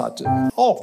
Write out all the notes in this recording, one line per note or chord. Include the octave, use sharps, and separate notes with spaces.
C3 G5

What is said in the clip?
hatte. Auch